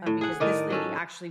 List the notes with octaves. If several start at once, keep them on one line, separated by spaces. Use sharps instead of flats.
A2
G#4 F#5
A2 D#3 D#4 D5
F#3 C#4 A4